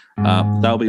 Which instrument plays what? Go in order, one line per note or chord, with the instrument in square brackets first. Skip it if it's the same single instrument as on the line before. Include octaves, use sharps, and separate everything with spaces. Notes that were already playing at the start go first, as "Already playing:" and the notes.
[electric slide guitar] G#2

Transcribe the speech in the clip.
Um, they'll be